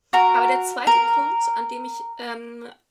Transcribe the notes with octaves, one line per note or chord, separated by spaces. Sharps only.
F#4 A#4
A#4